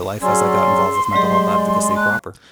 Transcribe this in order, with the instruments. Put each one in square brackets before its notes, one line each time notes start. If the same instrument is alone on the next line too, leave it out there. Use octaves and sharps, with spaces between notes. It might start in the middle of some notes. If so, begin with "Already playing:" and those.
[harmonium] F#3 C#4 [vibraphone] G#4 E6 [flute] D5 [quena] C6
[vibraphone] F#3 A3 G4 [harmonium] G#3 [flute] D5
[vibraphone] A#3 A5 [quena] F#6